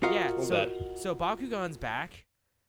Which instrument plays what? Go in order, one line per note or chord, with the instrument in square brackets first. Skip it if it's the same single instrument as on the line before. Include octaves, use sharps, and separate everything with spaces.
[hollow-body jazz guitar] F4 F#4 A#4 D#5 F5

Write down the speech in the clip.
Yeah. Love so that. so Bakugan's back.